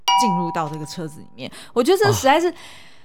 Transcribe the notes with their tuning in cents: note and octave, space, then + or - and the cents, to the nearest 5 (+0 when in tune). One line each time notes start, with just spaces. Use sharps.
G5 -10 B5 -35